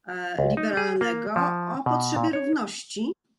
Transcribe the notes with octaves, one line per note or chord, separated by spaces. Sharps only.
C#2
D#4
G#4
A#3
F3
B2
A#2
C#5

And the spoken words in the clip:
liberalnego, o potrzebie równości